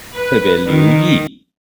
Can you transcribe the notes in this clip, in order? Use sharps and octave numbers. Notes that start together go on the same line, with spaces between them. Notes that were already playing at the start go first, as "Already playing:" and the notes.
B4
D#3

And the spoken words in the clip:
特别留意